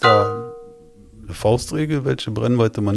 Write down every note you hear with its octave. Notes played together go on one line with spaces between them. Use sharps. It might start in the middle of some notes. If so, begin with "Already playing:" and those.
A#4 F#5 C6 D#6 F6 F#6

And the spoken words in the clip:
da? Eine Faustregel, welche Brennweite man